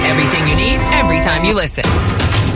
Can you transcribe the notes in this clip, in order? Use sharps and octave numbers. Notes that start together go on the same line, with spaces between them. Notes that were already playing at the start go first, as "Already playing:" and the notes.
Already playing: C4 G4
C4
C4 E4
E3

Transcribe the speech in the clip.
Everything you need, every time you listen.